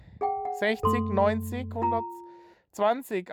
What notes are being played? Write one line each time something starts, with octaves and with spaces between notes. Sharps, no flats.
G#4 F#5 G5
F#5
F#2 A3 A4 C6
F4 A#5